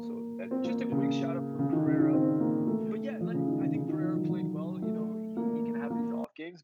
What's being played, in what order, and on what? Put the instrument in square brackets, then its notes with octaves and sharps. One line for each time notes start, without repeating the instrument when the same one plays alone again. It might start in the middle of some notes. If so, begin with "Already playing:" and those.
Already playing: [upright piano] A#3
C4
A#3
C#3
C#3
D#3
C#3
D#3
C4
A#3
A3
F3
C#3
D#3
C#3
C#3
D#3
F3
F#3
F#3
A3
A#3
A#3